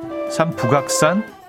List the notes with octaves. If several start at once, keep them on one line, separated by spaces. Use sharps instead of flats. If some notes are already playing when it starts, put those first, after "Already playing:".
Already playing: E4
D5
C5
C5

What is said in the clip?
3. 북악산